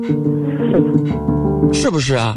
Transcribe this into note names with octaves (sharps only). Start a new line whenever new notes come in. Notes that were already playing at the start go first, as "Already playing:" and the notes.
Already playing: A#3
D3
D3
C#4
A#3
D3
D3
D2
D2
G3
D3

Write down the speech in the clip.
是是不是啊？